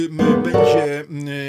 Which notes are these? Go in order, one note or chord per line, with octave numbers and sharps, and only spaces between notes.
E2 G#3 A#3 B3 D#4 F5
B3
F#4 A4 A#4 C#5 D5 F#5